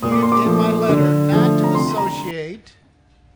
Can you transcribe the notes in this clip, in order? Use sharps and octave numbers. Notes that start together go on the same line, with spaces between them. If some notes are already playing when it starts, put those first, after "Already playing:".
A#2 D#6
D6
C6
D6
F3 A3
D3
F3 A3
A#5
C3 C6
A#5